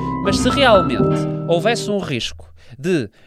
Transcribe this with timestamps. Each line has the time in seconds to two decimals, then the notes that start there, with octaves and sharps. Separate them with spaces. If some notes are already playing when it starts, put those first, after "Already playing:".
Already playing: C2 C3 E3 B3 B5 C6
0.25 C2 B2 F#3 B3 D#6
0.50 E6
0.75 E6
0.99 D#3 G3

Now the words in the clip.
Mas se realmente houvesse um risco de,